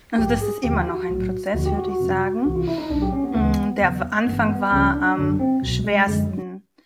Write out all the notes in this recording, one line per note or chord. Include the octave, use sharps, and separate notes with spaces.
A#1 G#2 F3 G4
G#4
D#2 D3 F3 G4
F#4
B1 A2 F#3
D#2 D3 F3 F#4
G4
F#4
F#4
F2 C3 F3
C2 C3 E3 F#4
F4
E4
D#4
B1 A2 F#3 D4
G4
C#4
B3
D2 C#3 E3 B3
E2 C#3 F#3
G#1 G2 E3 B3
B3
C#2 C#3 F3 C#4
D4
G#1 F#2 D3 F#3 D4
C4
C2 B2 F#3
G#3
F#2 D3 F3 G#3
F#3